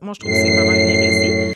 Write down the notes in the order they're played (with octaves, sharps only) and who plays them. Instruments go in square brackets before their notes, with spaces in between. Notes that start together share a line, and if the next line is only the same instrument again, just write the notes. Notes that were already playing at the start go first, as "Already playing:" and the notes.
[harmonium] F#2 A2 [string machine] C7